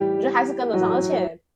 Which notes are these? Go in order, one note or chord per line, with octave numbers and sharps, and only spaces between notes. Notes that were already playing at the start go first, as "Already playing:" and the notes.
Already playing: A2 E3 G3 G4
A2 E3 F#3 F#4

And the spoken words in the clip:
我觉得还是跟得上，而且